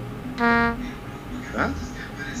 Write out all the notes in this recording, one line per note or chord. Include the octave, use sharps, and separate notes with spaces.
A#3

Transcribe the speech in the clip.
¿Ah?